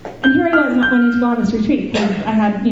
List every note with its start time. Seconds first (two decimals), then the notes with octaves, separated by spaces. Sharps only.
0.24 G6
0.53 F6
0.83 G6